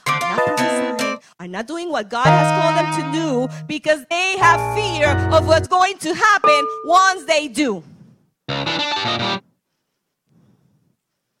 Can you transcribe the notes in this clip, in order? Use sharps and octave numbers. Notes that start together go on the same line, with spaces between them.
D3 A3 C4 C6 D6
F4
B4 D#5 A5
B3 C4 E4
C4 D5
D#3 D#4 D#5 F5 A#5
A#1 F5 G#5 A5 D7 E7
F#2 E4 F#5 A#5
A4
C#2
E3 D4
D4
G4 A5
A#2 D#5
A#2 G3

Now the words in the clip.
are not prophesying, are not doing what God has called them to do because they have fear of what's going to happen once they do.